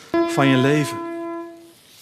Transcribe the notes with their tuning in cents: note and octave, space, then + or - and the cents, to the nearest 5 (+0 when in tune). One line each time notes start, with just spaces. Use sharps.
E4 +35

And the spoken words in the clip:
van je leven.